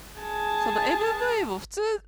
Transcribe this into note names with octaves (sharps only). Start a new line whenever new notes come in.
G#4 A5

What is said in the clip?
その MV も普通、